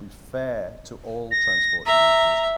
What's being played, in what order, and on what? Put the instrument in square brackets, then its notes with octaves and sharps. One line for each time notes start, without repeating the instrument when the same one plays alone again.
[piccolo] A#6
[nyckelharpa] E5 [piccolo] A#5